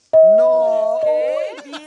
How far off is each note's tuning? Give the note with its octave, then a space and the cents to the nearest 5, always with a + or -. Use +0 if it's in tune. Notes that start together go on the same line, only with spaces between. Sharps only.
D#5 +45
D#5 -20